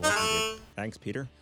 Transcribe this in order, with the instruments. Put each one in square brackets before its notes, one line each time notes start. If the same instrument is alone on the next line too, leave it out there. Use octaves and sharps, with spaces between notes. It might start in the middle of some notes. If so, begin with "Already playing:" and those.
[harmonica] D#4
G#3
A3